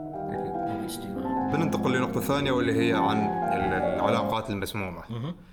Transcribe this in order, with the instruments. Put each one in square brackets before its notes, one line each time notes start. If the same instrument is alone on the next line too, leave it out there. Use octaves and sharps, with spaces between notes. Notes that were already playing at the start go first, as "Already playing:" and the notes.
Already playing: [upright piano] D#3 D#4 [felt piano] E5 F#5
[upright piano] G3 [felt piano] F5 G5
[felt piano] G5
[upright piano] B3 [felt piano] F#5 G#5
[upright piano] E4 [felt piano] F5 G5
[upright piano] A#2
G3
C4
[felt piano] A5
[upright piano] G#2 [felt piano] F#5 G#5
[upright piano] G#2
F3
A#3
F#2
F#2
C#3
F3
[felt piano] A5
[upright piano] G4 [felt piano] F#5 G#5
[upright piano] F3 [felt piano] F#5 G#5
[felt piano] G#5
[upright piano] A#3 [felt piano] F5 G5
[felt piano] G5
[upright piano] D#4 [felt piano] F#5 G#5
[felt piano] D5
[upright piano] C#4 [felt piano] C#5 D#5
[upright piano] G#2 [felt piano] C5 D5